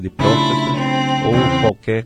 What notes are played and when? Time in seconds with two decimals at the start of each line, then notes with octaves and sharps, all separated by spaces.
0.20 C#3 F#3 A3 D4 E4 F4
0.77 C4
1.32 E2 C#3 E3 C4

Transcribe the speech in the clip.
de próstata ou qualquer